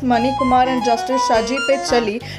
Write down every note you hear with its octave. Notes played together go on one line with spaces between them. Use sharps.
G#5
C6
E3
G#5
F#4
B4
A#3
F6
F4
D#3